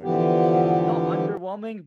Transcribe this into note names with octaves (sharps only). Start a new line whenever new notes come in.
D3 E3 F3 B3 G4